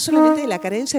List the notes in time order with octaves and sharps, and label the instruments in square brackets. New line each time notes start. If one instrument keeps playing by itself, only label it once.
[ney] D#4